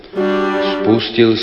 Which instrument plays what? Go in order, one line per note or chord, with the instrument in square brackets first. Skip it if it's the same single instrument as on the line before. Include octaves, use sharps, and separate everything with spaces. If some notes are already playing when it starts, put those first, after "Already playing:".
[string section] G3 [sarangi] D4 [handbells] F#4